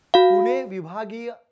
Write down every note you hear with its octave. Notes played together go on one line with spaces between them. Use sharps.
F#4 F5